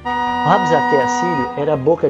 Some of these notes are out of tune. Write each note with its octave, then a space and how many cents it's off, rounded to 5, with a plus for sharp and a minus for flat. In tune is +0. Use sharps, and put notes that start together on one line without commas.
B3 +0 A#5 +30